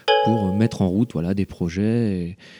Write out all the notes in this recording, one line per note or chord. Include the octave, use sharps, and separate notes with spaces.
A4 B4 C#5 G#5 G#6 G7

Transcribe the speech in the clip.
pour mettre en route voilà, des projets.